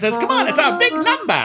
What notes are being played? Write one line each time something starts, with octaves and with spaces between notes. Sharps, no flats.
A#3
C4
D4
G4
F4
D#4
D#4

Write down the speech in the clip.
says, "Come on, it's our big number!"